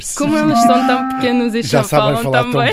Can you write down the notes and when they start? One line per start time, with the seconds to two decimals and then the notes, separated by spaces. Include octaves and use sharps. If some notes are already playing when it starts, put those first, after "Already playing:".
0.23 A3
0.50 A#3
0.78 C4